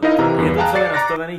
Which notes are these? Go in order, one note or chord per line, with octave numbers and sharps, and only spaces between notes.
D#4 E4 A#4 D#5 F5
C3 E3 A#4 A#5
G1 E2 B4
G#4 F5 G5 A5 A#5 F#6
D5 A6 C7 C#7
A#5 D6 F#6 A6 A#6